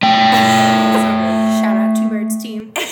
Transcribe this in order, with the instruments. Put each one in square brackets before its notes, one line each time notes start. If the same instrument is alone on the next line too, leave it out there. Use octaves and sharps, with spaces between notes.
[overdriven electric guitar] A3 G5